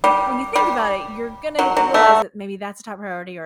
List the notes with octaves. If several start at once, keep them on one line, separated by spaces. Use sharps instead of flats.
G3
G3
F#3
F#3
A3